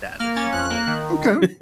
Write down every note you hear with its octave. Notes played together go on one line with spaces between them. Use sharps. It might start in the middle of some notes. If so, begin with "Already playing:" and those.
A#3 F6
C#4 A6
F2 F#6
A#3
D#3